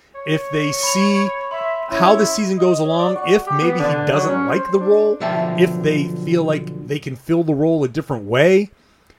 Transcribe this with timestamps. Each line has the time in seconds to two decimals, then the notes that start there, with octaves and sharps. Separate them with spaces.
0.15 C#5
0.83 B5 F7
1.51 E5 C6
1.91 C#4 E4 C#5
2.58 D#5
2.85 C#5
2.99 D5
3.15 F#4
3.47 G4
3.62 B3
3.79 D3
4.14 F#3
4.28 C#4
4.49 C5
4.81 D4
5.20 B1 D3 F3 E5 G5 A5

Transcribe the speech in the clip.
if they see how the season goes along, if maybe he doesn't like the role, if they feel like they can fill the role a different way,